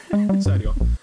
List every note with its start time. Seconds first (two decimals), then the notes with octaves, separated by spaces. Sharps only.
0.13 G#3
0.29 G3
0.46 G2
0.64 D#1
0.80 A#1